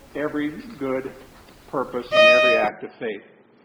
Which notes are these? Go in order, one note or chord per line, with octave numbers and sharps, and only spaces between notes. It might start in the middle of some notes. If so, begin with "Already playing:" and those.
D#5